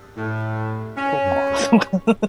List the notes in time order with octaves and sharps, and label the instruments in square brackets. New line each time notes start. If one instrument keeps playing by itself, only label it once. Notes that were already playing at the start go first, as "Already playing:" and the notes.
[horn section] A2
C#4